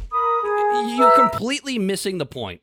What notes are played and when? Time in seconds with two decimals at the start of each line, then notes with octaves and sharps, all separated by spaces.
0.11 A#4 B5 D#6
0.42 G#4
0.98 B4 E5 A#5 E6